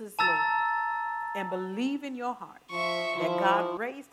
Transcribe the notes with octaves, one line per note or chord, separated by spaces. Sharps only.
A5 A#5 E6 A6
F3 E5 C#6
F3 E4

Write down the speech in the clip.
is Lord and believe in your heart that God raised